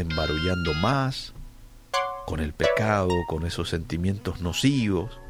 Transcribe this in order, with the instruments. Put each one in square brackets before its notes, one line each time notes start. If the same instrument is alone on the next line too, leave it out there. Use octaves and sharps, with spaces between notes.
[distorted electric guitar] C5 [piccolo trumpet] F6
[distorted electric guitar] G#4
[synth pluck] C#5 F#5 C6 D6
B4 C#5 D5 E5
A#5